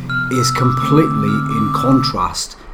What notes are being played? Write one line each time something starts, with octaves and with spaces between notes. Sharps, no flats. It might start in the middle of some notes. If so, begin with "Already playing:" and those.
Already playing: C3 F3 B3
F6
E6
D6
D3 A3 C4 D6
F6
D6
E6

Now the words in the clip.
is completely in contrast